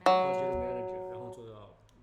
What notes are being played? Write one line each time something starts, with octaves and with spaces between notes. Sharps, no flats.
F#3